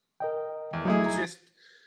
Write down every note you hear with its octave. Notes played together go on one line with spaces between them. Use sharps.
A#4 D#5 G5
E2
F#3 A3 D#4 E4 G#4
A#5